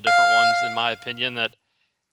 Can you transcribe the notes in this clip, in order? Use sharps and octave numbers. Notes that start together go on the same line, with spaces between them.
F5